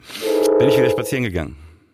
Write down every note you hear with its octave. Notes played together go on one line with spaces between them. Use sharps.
D#4 E4 G#4 A4 B4 C5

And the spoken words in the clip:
Bin ich wieder spazieren gegangen?